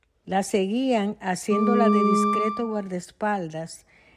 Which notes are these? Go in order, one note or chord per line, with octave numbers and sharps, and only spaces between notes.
G#3 D6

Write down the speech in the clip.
La seguían, haciéndola de discreto guardaespaldas,